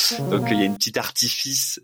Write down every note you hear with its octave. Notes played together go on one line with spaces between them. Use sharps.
A#3
C#3
F#3
B2
A#3